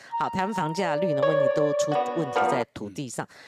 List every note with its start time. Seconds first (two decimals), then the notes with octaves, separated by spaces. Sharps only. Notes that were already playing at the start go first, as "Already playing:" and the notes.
0.12 A#5
0.81 D5
1.22 C#5
1.92 B3 F#4
2.36 F3 G3 B3 A#4